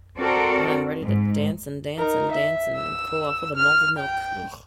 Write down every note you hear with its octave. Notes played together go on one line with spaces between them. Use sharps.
C4 F#4 A4 A#4 D5
G#2
D#4 A#4
E5
E6
F6
G5